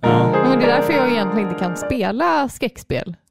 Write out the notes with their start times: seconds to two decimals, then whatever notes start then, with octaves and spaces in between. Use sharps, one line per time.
0.03 D3 F3 G#3 A#4
0.33 G#4 C5
0.63 A#4 D5
0.93 A#4
1.82 D5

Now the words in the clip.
Ja. Men det är därför jag egentligen inte kan spela skräckspel.